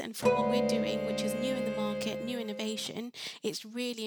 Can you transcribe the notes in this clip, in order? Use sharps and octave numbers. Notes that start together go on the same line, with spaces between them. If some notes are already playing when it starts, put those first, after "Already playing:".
D2 G#3 B4 C5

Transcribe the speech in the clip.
And for what we're doing, which is new in the market, new innovation, it's really